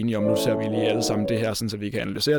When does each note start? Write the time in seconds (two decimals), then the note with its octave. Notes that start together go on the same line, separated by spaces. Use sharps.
0.20 E3 A3 C#4 C5 D5
0.70 A2 F#3 A#3 D#4 B4 C#5
1.20 C3 B4 C#5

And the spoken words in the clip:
enige om, nu ser vi lige alle sammen det her, sådan, så vi kan analysere